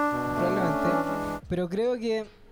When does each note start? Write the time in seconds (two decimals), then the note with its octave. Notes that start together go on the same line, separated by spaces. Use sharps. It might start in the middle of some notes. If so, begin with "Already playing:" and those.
Already playing: D4
0.12 B2
0.36 A3
0.60 C#4
0.84 E3
1.08 G#3